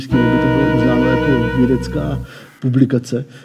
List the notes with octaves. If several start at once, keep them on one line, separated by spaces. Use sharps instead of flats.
B1 F3 D#4 A#4 B4